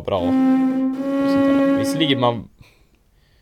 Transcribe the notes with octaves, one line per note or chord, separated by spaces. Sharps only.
C4
C#4